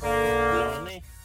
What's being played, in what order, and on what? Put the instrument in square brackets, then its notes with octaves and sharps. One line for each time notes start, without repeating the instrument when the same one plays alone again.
[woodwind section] D3 A#3